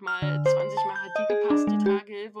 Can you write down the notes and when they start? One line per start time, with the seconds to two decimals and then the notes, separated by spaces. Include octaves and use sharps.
0.07 F6
0.22 D3
0.46 C5
0.60 C5
0.77 A5
0.96 G6
1.16 D#5
1.30 G#4
1.50 D4
1.67 G#3
1.86 G4